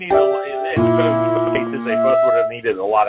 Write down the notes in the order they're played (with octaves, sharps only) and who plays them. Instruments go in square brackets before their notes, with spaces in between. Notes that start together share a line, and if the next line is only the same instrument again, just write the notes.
[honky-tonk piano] G4 D5 E5
[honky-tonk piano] A#2 [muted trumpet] E4
[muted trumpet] E5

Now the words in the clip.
needed. A, in both cases, they both would have needed a lot